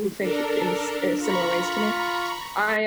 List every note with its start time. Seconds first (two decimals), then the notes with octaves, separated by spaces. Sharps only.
0.20 D4 A4 A#4
1.20 F4 A#5 B5 C#6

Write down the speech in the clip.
who think in uh, similar ways to me. I